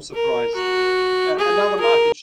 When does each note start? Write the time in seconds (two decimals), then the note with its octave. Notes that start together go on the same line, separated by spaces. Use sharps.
0.14 A#4
0.55 F#4
1.39 G#4
1.81 A#4